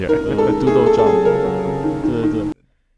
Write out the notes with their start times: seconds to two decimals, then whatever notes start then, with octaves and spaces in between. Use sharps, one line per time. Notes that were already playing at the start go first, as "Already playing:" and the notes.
0.08 D#3 A#4
0.29 G#3
0.38 A4
0.47 D#3
0.67 A3 G#4
0.86 A3 A4
0.99 A4
1.06 F#3 G#4
1.25 C#3 A#4
1.44 F#3
1.64 C#3
1.84 D#3
2.03 D#3
2.23 D#3